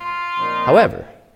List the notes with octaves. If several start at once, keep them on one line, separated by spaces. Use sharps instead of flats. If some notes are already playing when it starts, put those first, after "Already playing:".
Already playing: F4
A#2 F3 C4 D#4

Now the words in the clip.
However,